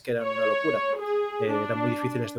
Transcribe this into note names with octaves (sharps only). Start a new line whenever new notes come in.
C#5
G#4
D4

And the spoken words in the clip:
que eran una locura, eh, eran muy difíciles de